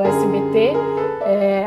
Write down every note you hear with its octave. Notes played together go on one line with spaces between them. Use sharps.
F#2 D3 G3 G#4 A#4
G#4 A#4
A4 B4
D5 E5